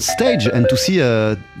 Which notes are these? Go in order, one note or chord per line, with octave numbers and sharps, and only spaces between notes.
E5 F#5
D5 E5
B4
C5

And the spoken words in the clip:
stage and to see uh,